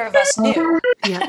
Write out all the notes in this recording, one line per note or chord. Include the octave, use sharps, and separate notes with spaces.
C#5
A3
E4
B4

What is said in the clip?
of us knew. Yeah.